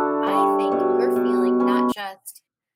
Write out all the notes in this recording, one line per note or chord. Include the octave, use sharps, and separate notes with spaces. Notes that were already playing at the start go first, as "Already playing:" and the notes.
Already playing: D3 D4 E4 F#4 A4
G3 C#5
B2 C#5
B2
C#4 B4